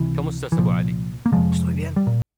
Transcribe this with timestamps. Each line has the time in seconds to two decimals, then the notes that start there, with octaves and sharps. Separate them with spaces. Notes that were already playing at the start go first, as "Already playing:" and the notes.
Already playing: C#2 C3 E3
0.52 E3
0.57 C2 A#2 F3
1.26 A#3
1.32 F2 C3 F3 G#3
1.96 G3
2.07 A#2